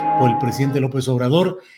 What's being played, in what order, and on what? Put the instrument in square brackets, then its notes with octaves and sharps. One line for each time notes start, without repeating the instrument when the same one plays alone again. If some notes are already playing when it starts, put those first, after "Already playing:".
Already playing: [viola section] D#3 [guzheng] G#3 C#4 F4 G#4 C5
[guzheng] C4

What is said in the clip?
por el presidente López Obrador